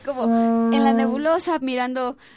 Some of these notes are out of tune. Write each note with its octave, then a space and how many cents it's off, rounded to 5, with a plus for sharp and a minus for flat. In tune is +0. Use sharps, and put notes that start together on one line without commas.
A#3 -30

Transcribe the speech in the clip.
como en la nebulosa mirando